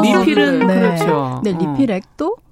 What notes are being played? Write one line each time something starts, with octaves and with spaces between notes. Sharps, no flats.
F#4
G#4
A#4
B4
G#4
A#4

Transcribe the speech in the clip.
리필은 네. 그렇죠. 네, 리필 액도